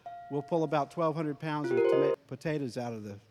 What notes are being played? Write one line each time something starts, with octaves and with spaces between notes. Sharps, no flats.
F5
F4
G4
A#4
C5
D#5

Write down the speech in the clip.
we'll pull about 1,200 pounds of toma- potatoes out of the,